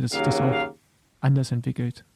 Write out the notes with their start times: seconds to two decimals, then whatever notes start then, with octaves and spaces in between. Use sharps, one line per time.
0.11 D#2 C#3 F#3 A#3 F5
0.50 F5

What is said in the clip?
dass sich das auch anders entwickelt.